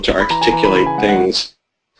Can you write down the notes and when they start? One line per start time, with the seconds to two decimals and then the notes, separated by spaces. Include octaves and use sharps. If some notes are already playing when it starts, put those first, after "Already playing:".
0.21 B5
0.30 E3 A#5
0.41 G#5
0.53 E3 A#5
0.65 B5
0.76 C#3 B5
0.86 G#5
0.98 G#3 F#5
1.09 F#5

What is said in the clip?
to articulate things